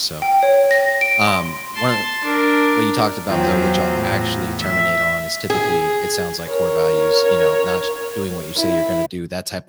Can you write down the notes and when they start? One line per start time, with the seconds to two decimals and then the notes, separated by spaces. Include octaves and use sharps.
0.22 G5
0.43 C#5
0.71 A#6
1.01 D7
1.27 C6
1.74 A5 C6
2.24 D4 A#4
3.29 E2 F#3 F4 C5 G5
3.94 A2
4.60 E5
5.50 G#4
6.48 A#4 C#5
8.57 E4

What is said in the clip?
So um, one of the, what you talked about though what you'll actually terminate on is typically it sounds like core values you know not doing what you say you're going to do that type